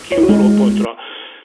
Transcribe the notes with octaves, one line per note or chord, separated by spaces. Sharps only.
C#5
E4
F#4
G#3